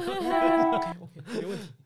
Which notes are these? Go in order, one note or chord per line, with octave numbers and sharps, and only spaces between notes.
F#5
E4 G5
F#5